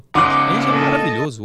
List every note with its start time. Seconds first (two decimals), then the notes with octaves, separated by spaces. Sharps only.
0.15 C#3 D#4 F#5 C6 D6 D#6 F#6
0.68 A#2 A4 D#5